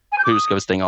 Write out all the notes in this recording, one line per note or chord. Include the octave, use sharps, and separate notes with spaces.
G#5
G6
D6
D#6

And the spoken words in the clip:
hur ska vi stänga